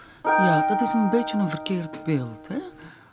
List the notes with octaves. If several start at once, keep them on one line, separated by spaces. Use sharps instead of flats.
D#4 A#4 G5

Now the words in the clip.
Ja, dat is een beetje een verkeerd beeld. Hè?